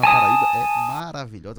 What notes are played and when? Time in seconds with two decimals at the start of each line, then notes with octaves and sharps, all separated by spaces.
0.03 G#5 A5 D#6